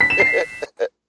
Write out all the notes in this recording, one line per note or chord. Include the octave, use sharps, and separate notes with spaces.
B6
E7
C7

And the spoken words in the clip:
Jeremy.